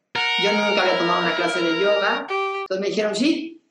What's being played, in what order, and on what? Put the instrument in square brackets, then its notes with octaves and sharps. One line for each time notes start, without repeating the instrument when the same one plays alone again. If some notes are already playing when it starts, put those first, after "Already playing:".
[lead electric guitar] A#4 [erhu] F#5
[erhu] E4
G4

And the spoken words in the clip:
Yo nunca había tomado una clase de yoga. Entonces me dijeron, sí.